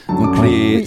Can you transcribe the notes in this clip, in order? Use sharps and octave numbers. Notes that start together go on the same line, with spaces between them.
F#2 D3 F#3 A5
D6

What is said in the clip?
Donc Ouais. les, Oui.